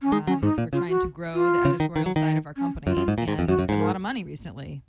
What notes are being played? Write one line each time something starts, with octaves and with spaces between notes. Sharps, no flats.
C#4
G#3 D#4
F#3 C#4
G#2 D#4
A#2
C#3 F4
F#4
F4
C#3
D#3
D#3
F#3
D#3
C#4
F#2 F4
F#2
G#2
A#2
G#2
F2
F#2 F#4
F#2
G#2
A#4